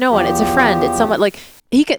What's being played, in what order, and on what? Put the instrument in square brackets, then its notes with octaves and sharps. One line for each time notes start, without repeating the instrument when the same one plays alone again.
[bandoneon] E2 F3 G4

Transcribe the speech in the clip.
no one. It's a friend. It's someone like he can.